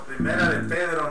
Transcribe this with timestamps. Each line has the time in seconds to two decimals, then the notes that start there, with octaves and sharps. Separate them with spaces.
0.20 A1
0.42 A1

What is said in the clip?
primera de Pedro